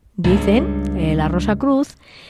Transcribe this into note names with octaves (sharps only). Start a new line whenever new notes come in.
C#2 G2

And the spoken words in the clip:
dicen eh, la Rosa Cruz